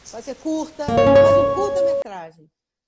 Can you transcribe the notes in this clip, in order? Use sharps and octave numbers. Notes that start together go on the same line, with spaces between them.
A#3
C#5
C#4
C#5